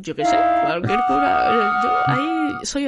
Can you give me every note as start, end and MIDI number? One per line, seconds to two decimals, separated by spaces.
0.20 0.69 63
0.20 0.69 64
0.20 0.69 77
0.88 2.58 78
0.88 2.58 86
0.88 2.58 87
0.88 2.58 89